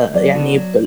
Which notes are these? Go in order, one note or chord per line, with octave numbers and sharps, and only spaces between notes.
F#3 D5
B3 D#4 F#4 A4
F#3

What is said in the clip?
يعني بال